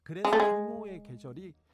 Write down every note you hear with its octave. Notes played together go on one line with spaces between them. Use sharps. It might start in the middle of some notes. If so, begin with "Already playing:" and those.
G#3
A3
G#3